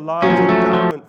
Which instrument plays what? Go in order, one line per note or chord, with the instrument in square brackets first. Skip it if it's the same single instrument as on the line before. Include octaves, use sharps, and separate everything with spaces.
[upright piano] F#3 [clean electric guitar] C#4
[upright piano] F3
F#3
[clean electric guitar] A3
F3